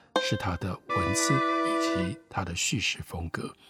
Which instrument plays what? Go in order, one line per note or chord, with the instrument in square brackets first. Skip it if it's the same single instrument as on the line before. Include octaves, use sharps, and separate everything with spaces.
[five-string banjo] C5
[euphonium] E4 [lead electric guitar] B4 [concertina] D5 D6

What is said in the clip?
是他的文字以及他的叙事风格。